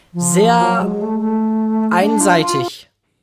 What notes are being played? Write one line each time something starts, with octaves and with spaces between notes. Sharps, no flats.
F3
F3
F#3
G#3
A3
A3
D4
F4
F4